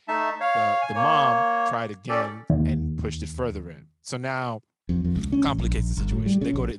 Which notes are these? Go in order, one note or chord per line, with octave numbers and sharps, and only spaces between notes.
A3 D#4 E5 A5
C#5 F5
G#5
A#3 C#5
C#4 G4 A4 D5
D#2
F2
F2
C#2
C#4
A1
A#1
A#1
G1
A2
G3
C#3
A#1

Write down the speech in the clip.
The the mom tried again and pushed it further in. So now complicates the situation. They go to